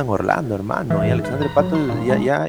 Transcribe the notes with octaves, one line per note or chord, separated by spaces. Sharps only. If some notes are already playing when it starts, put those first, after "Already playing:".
E3
G#2
B4
A#5
F#3
C6
A#2
G#3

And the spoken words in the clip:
en Orlando, hermano. Y Alexandre Pato ya, ya,